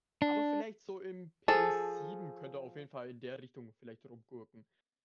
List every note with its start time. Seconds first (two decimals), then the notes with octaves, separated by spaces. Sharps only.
0.22 D4
1.48 F3 G#4 A4